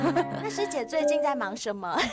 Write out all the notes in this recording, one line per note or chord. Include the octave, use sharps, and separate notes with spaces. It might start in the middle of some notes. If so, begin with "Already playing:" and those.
Already playing: C#3 G#3 C#4
F4 F5
F4 F5
C#5
D4 D5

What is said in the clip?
那师姐最近在忙什么？